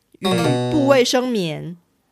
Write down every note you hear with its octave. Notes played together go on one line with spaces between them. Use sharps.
F#3
A#2
A#3
B2